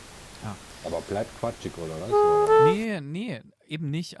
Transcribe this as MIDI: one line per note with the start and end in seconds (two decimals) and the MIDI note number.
2.12 2.45 68
2.48 2.70 69